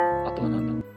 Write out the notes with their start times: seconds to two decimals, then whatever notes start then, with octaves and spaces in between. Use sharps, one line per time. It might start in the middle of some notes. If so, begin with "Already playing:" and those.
Already playing: F3
0.12 C#2
0.40 B2 A#3 D#4